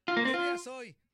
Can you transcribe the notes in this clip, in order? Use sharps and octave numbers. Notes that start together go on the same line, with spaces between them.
F4
A#3
C4
F4